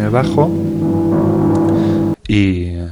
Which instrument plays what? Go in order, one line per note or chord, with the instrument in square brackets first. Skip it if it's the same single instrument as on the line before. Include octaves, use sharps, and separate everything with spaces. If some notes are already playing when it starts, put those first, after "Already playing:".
Already playing: [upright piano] G#1
G2 E3
G#1
G2 E3
G#1
G2 E3
G#1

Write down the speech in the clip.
el bajo y,